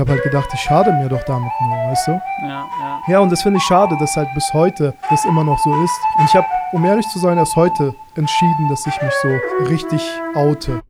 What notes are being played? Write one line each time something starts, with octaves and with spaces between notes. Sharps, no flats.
B4
C#5
B5
G5
F#5
F#5
D5
B5
G5
A5
E5
F#5
G5
B5
B5
A5
B5
G5
C#6
B5
A5
G5
G5
A5
A5
B5
A5
B5
B5
A5
A5
G5
F#5
B5
A5
A5
G5
D5
C#5
B4
E4
F#4
E4
E4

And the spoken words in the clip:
habe halt gedacht, ich schade mir doch damit nur, weißt du? Ja, ja. Ja, und das finde ich schade, dass halt bis heute das immer noch so ist. Und ich habe, um ehrlich zu sein, erst heute entschieden, dass ich mich so richtig oute,